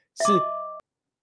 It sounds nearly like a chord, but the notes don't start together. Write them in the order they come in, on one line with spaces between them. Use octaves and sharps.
E5 D6 D#5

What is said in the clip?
是